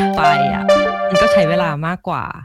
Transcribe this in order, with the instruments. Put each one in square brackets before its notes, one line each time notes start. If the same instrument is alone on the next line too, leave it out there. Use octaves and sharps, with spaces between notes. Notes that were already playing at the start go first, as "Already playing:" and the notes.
Already playing: [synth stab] G3 G5
F5
D5
D5